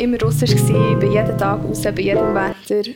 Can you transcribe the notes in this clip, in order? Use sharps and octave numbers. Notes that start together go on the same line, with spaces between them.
A#2 D3
B2 G3 C4 F#4 G#4
A#2 D#3 F#3 E4 A#4 C5
E5
D#4
E4 F#4 A4 A#4 C5 E5